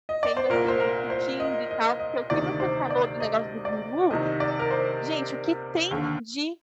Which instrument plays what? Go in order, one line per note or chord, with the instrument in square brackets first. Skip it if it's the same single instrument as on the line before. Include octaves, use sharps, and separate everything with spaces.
[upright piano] D#5
D5
C5
C2 A#2 A#4
C5
A#4
C5
D#5
D#5
D#5
D2 C3 D#3 D5
C5
D5
D#5
D5
C2 C3 D#3 D#5
D5
A#4
C5
D#2 D3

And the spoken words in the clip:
sendo assim, curtindo e tal, porque o que você falou do negócio do guru, gente, o que tem de